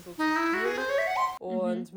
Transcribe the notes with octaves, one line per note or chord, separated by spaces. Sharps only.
D#4
E4
F#4
G#4
C5
C#5
E5
F#5
C6